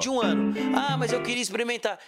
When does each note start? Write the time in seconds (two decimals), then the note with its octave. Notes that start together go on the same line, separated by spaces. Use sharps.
0.22 F#3 G#3 C#4 A4
0.55 C4 D4 A4
0.89 D#3
1.09 F4 G4 A#4 E5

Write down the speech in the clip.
de um ano. Ah, mas eu queria experimentar.